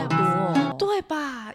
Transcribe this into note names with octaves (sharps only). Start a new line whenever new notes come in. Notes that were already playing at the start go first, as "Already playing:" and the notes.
Already playing: C3
E3
C#4